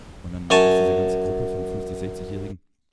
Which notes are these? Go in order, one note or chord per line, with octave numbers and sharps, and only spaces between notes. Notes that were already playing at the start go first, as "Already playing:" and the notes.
F#2 C#5 G#5 A5